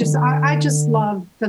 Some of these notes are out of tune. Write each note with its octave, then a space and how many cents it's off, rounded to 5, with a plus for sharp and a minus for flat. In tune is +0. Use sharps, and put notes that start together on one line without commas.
D3 +25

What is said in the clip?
is I, I just love the